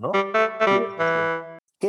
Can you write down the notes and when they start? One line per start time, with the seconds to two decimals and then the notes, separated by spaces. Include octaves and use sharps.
0.14 G3
0.34 A3
0.61 A3
0.67 G3
0.99 E3